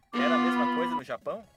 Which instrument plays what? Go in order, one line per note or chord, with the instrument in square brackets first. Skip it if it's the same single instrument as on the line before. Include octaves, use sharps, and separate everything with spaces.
[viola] B3 F4 [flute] D6
[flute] B5